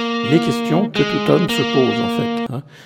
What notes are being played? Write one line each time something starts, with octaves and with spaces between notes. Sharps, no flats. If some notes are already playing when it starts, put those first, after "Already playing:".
Already playing: A#3
G#3
A#3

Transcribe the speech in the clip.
les questions que tout homme se pose en fait. Hein.